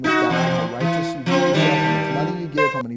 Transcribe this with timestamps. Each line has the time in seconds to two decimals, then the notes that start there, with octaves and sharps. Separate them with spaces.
0.04 D#4 E4 F#4
0.30 E2 C4
0.80 E3
1.26 F3 C4
1.54 G2 D#3 G3
2.57 C5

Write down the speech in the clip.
with God, how righteous you view yourself, how much money you give, how many